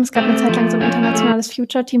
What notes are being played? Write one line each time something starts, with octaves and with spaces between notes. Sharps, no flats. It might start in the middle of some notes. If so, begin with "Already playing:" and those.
A3 C4
F3
F3 C#4
C#4
A3